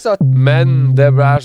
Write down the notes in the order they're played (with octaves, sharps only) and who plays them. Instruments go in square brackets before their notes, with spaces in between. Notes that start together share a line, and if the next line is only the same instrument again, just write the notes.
[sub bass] C3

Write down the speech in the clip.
sant. Men det er